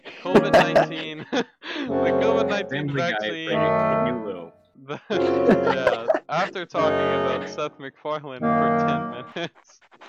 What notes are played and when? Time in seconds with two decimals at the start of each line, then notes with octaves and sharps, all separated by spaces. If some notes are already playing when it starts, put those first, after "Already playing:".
0.24 D#3 A#3 C#4
1.87 F#2 C#3 A3 C4 F#4
3.49 F#2 D#3 A3
5.12 F#2 C#3 F#3 C4 F4
6.75 F#2 C#3 A3 D#4
8.38 F#2 D#3 A#3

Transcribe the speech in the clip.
COVID nineteen, the COVID nineteen vaccine. hit new low. the- yeah, after talking about Seth MacFarlane for ten minutes,